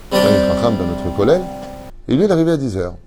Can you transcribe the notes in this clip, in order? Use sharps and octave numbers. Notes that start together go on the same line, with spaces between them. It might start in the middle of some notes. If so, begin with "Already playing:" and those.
C3 G3 D4 G4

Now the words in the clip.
Tamit Racham, dans notre Kolel. Et lui, il est arrivé à 10 heures.